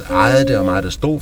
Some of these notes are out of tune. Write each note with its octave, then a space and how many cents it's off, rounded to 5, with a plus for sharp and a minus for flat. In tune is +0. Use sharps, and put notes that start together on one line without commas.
C#4 +20 C5 +45